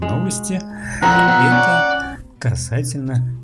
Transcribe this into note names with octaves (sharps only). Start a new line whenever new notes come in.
G#3
A#2 F3 C4 F#5 A#5
B3 C4
C#4 D5